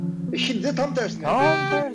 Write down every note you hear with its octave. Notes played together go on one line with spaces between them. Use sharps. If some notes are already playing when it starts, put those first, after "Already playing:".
Already playing: D#3 F3 C#4
B3
E3
A3
C#3 G4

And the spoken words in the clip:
E şimdi de tam tersine. Tam yapıyorlar.